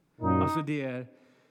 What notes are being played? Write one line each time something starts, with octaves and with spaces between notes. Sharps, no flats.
F#2 A#2 D#4